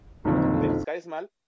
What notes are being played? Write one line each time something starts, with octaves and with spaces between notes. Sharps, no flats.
B1 F2 A#2 D3 D#3